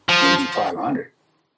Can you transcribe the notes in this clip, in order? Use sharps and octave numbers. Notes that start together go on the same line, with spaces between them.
F3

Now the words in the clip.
Indy 500.